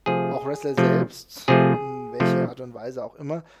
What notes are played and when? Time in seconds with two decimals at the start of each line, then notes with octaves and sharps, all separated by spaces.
0.06 C3 F3 A3 G#4
0.77 C3 F3 A3
1.48 C3 F3 A3 G#4
2.20 C3 F3 A3